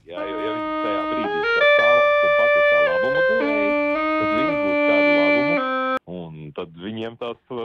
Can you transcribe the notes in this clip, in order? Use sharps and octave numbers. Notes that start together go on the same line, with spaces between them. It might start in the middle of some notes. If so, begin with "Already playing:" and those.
D#4
G#4
A#4
D5
D5
C5
C5
D4
D#4
D4
C4